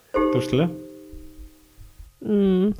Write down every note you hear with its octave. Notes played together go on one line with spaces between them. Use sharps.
D#4 G4 A4 C5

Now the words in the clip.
To już tyle? Mm,